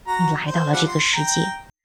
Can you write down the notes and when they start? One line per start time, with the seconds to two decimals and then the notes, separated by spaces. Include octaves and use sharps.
0.07 F#4 A#5
0.45 C5
0.73 F3 G3 F#5
0.88 C6
1.13 G5 A#5